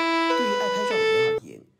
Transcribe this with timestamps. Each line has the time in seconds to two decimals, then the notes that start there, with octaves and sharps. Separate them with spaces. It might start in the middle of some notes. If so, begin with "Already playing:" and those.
Already playing: E4
0.31 B4
0.91 A4